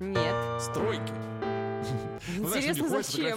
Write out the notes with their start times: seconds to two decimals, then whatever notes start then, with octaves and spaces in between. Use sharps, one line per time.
0.15 A#2 A#4 D5
0.79 A2
1.42 A2 G4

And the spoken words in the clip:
Нет. Стройки. Ну, Интересно, зачем?